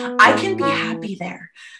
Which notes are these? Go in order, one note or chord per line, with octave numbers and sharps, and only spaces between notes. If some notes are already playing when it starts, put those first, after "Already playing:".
Already playing: B3
A2 G#3
E3 C#4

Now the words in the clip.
I can be happy there.